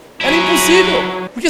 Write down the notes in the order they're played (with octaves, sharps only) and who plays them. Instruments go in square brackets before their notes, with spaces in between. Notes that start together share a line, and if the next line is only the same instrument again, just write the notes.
[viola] F#3 [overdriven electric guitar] E4 G#4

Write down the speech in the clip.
Era impossível, porque